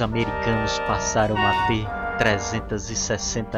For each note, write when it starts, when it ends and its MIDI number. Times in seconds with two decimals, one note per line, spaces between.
0.13 1.24 70
0.13 1.24 74
0.13 1.24 75
0.13 1.24 81
0.13 1.24 82
1.35 1.70 66
1.35 1.70 82
1.85 2.64 56
1.85 2.64 58
1.85 2.64 59
1.85 2.64 77